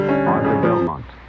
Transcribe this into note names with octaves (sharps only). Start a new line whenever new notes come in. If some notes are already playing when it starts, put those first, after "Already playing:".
Already playing: D3 G3
C#4
F2
C#3
F3